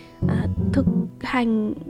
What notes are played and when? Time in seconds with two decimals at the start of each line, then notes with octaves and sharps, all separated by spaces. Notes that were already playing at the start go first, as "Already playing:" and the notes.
0.22 F#2 C#3 E3 F#3
0.44 F#2
0.57 F2 A2 F#3 G3
0.87 F3 F#3 G#3 A#3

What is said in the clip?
À, thực hành